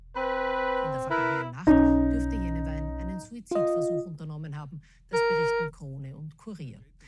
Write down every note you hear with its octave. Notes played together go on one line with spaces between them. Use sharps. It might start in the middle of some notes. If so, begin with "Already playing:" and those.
C4 B4
E4 A#4 B4
B1 C#4 D#4
F4 D#5
A#4